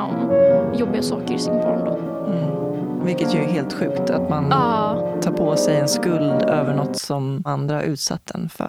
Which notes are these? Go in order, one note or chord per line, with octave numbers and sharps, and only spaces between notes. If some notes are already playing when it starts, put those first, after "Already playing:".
Already playing: C3
F3 A#3 C#4 E4
F#2 C#5
C#3 E3 G3 A#3
E2
B2 G#3
F3
G#3 B3 D4 F#4
F3 D#5
A#3 C#4 F#4 A4
E3 D5
A3 C#4
C3
F3 G#3
D3
F#3 B3
D#3 C5
F#3 A#3 D4 F#4
D#3
G3 C4
C#3 C#5
F#3 B3
F2
C#3 F3 G#3
G#2 D5
D#3 G#3
F3
A3 D4 F4
G3 D5
B3 D#4 G#4 C5
D#3
G3 A#3
D3 D#5
G3 A#3 C#4 F#4
B2
G3 C4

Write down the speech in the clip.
om jobbiga saker i sin barndom. Mm. Vilket ju är helt sjukt, att man ja. tar på sig en skuld över något som andra har utsatt en för.